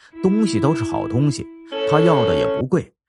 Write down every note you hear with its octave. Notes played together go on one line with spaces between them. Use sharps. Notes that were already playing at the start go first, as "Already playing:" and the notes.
E4
C#4 A4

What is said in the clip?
东西都是好东西，她要的也不贵。